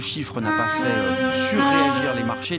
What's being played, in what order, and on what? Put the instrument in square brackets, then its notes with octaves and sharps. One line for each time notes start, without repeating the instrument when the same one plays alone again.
[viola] D#4
C4
C#4
C4